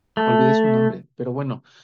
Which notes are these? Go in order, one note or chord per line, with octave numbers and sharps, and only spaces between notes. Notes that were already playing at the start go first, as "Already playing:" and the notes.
A3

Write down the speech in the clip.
olvidé su nombre, pero bueno,